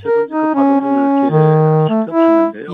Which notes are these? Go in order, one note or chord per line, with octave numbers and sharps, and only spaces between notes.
A#4
D#4
C#4
C#4
D#3
A3
E4